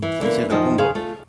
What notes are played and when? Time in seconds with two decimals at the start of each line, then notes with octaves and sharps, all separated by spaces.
0.02 E3
0.20 D3 E3 G#3 A#3
0.50 F#2 D#3 F3 C5 D#5
0.78 C#3 G#4 C5 F5
0.95 A3 F4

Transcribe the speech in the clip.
それから今度